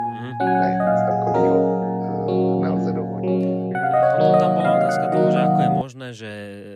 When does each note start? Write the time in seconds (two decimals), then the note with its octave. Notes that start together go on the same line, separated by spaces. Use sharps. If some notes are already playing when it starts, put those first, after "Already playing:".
Already playing: A#2 G#5
0.40 F#3 C#4 F#5
0.47 G#5
0.55 F#5
0.80 D#5
0.87 A#2 F5
1.11 G#4
1.27 G#4
1.34 F#3 C#4 A#4
1.82 A#2
2.28 F#3 C#4
2.76 A#2
3.23 F#3 C#4
3.71 C3 F#5
3.83 F5
3.93 D#5
4.03 C#5
4.18 D#3 F#3 A#3 D#4
4.34 D#5
4.60 D#5
4.65 C3 F5
4.81 F5
4.89 F#5
5.12 D#3 F#3 A#3 D#4 D#5
5.36 D#5
5.60 C3